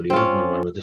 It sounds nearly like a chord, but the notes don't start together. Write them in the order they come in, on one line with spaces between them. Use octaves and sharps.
C4 F4 C#4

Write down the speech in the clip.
oliva, normalmente